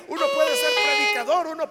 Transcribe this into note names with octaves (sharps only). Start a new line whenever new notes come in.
C#5
B4
G#4